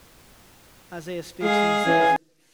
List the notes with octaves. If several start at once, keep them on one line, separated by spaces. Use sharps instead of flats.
G#3 G#4 F5
E3 C#4 G#5